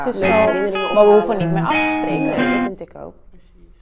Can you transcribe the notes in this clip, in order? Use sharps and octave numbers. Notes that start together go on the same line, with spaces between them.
F#2 A3 G#4
C#4
G#4
E3
D#4 D#5 F5 F#5 G#5
B3 C4 F4 C5 F5